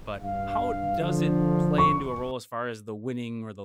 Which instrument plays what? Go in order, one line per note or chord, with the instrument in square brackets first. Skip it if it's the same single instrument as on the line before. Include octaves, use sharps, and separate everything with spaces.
[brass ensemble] G2 F5
D3 F3
[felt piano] C#6